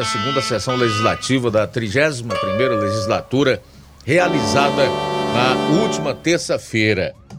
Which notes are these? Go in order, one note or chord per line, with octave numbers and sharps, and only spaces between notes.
A3
B3
C#5 D5
D2 G2 D3 F#3 A3 G4